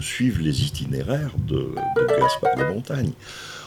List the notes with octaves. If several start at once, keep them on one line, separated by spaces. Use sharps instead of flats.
G5
A#4 B4
A4 D5 E5
C#5 D#5 B5
A#4 C5 F#5
B4 D#5 F5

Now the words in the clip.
suivre les itinéraires de, Gaspard des Montagnes.